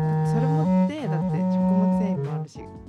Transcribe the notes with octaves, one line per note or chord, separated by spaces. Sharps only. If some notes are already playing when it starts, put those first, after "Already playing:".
Already playing: D#3
F#3
D#3
F#3
D#3
F#3
C#3
D#3